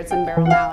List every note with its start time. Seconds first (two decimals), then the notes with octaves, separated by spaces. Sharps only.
0.11 G5
0.37 E3
0.45 F#5
0.50 F5